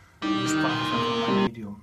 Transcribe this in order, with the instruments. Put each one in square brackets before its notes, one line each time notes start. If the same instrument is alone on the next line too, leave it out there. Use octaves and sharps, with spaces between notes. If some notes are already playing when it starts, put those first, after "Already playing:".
[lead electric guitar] G3 [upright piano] D#4
[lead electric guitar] D#3
A#2
[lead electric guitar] C3 [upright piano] A#3
[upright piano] G3